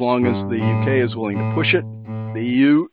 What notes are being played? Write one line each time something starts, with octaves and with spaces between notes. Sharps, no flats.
G2
A2
A2
A2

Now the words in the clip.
long as the UK is willing to push it the EU